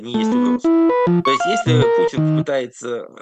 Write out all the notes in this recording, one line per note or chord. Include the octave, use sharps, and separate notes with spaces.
A3
B3
E4
B4
F3
C#6
F5
B2
A#4
D#3